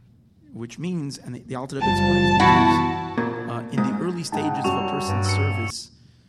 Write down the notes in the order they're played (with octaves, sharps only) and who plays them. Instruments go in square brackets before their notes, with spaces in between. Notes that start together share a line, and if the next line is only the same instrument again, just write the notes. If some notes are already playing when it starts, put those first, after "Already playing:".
[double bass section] F#1 F3 G3 [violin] A5
[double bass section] B2 E3 [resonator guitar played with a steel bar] E4 F#4 F#5
[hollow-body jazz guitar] A#2
G#2
[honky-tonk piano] G#2 [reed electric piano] F#5 G5 A5
[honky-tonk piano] F#2 G3 [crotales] C#6 F7
[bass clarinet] G2
[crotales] E6 C#7